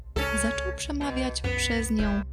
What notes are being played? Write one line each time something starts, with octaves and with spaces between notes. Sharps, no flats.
C#2 C#4 A4
B2
F#2 B3
E1 A2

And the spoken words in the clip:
zaczął przemawiać przez nią